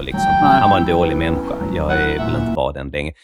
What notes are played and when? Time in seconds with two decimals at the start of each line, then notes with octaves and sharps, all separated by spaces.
0.14 F#3 G5
0.43 F#3
0.72 E4
1.02 B3
1.31 C#4
1.61 F#3
1.90 E4 F#5
2.19 A#2 E5